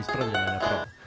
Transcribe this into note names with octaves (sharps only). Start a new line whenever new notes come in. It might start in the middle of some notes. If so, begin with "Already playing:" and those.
Already playing: G#3 B3
G#4
A4
F#5
F#5
E3 G#3 D4